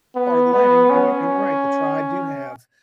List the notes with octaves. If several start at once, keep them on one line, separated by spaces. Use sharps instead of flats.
B3
B3
C#4